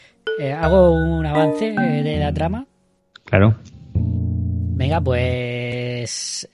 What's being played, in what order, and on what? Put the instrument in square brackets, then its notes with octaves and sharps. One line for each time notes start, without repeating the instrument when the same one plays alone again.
[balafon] A4
[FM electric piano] D2 F#6 [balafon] E5
[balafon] D4 [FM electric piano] A#4 D#5 A5
[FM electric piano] D3 C4 [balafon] A#3
[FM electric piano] E2 D#3 F#3
[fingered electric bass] F2 A#2 A3 D4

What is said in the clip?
Eh, hago un avance de la trama. Claro. Venga, pues